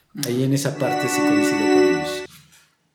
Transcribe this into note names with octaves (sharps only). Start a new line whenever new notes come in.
D4 F#4 B6 E7